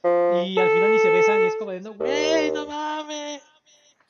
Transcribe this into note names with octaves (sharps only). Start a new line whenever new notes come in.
F3
A4
D#2